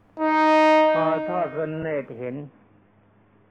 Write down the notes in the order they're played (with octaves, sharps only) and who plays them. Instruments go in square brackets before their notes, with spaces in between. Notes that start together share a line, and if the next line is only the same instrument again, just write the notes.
[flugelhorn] D#4